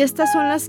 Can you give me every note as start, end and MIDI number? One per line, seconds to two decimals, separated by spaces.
0.22 0.52 80